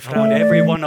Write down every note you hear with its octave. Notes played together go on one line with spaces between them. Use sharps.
A3 E5
D5
E3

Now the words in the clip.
Frau, want every one